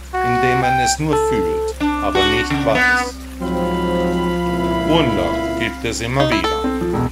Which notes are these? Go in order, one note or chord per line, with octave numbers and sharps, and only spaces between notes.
F#4
G5
A4
D4
F#4
C#3
B3
G#2 F3 F#3 C4 F5 B5
C#2 A#2 E4
D#4
E4
A4
C4
F3
E1 B2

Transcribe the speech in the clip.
indem man es nur fühlt aber nicht weiß. Wunder gibt es immer wieder.